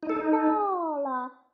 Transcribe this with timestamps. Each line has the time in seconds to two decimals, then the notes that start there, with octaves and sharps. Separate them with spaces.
0.03 D#4
0.09 A4
0.16 D#4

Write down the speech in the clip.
到了